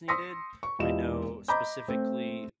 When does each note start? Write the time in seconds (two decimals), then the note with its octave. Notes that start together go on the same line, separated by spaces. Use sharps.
0.08 C6 D#6 E6 A#6 B6 C#7
0.63 C#6
0.79 E1 E4 F4 G4 D#5 E7
1.48 D#5 A#5 B5 D6 G6
1.88 A3 C4